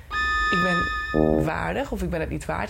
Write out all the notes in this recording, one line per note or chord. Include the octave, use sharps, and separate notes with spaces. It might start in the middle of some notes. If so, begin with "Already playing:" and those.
D#6 A6
D#2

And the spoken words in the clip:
ik ben waardig of ik ben het niet waard.